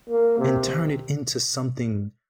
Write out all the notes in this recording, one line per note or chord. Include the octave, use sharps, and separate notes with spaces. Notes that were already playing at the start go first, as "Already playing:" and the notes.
A#3
C3